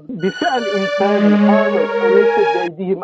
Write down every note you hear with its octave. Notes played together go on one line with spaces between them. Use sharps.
F#6
D5
G#3
C#5
A#4
G#5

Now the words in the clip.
بفعل إنساني خالص وليست بأيديهم